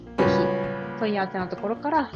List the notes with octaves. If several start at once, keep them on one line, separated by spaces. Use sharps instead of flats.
C#2 F#3 G3 B3 C#4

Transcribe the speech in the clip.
ぜひ問い合わせのところから